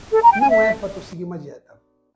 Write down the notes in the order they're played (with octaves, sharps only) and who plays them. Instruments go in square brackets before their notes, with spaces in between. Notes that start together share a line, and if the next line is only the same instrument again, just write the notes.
[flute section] A4
A#5
G5
G#5
E5